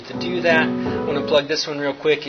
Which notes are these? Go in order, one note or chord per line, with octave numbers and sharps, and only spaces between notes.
C#2 B2 F#3 B3 B4
C#2 B2 F#3 B3
B1 A2 G#3 B3 A4
B4
C#5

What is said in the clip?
to do that. I want to plug this one real quick.